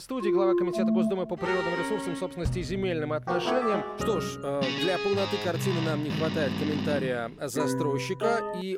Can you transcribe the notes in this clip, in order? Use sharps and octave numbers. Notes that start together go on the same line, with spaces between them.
F4
A3
G4 A#4
C#4
B2
F3 A#3 B3 F#4 G4
A3 B3 E4 G4 C#5
G4 D5 E5 D6
G#3 F#4
C2 F#2 G#3 C#4 D#5 F6
C#4 G#4
G#4
G#2 G#4
C2
G2 D#3
C3 B4
G#3 D#5 A5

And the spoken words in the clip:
студией, глава Комитета Госдумы по природным ресурсам, собственности и земельным отношениям. Что ж, э, для полноты картины нам не хватает комментария застройщика, и